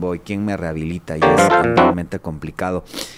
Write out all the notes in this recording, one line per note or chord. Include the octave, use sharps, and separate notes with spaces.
D3 A#3 G4 C#5 D5
G2 F3 F4
F4 A4 C5 F5
A#2
F3 F#3 C4 D4 E4 F#4